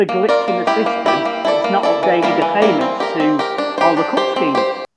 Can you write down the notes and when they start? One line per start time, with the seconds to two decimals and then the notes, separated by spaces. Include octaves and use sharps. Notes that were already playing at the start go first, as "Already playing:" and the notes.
0.09 A#3
0.29 F4 A#4 D5
0.48 A#3
0.67 E4 G4
0.86 A#3
1.06 E4 G4
1.25 A#3
1.45 E4 A4 D5
1.64 A#3
1.83 E4 A4 D5
2.03 E3
2.23 G3 A#3 E4 A#4
2.42 E3
2.62 G3 A#3 E4 A#4
2.81 C4
3.00 G4 A#4
3.20 C4
3.39 G4 A#4
3.58 D4
3.78 G4 C5
3.97 D4
4.17 G4 C5
4.36 C4
4.55 G4 C5